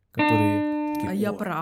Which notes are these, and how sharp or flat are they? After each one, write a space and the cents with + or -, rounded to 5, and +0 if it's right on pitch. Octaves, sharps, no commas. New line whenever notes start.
D4 +35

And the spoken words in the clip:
которые... Такие, а я про